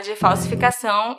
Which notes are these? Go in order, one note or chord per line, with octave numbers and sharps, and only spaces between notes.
G1 F2 C3
C3